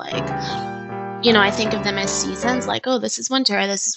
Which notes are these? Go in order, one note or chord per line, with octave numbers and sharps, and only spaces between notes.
D2 C#3 E3 G3 E5
G5
A#2 G3 G5
A#2 G3
E2 B2 G3 F#5
E5
D2 C#3 G3 E5
D2 D3 G3 D5
F#2 E3 G3 C#5
D5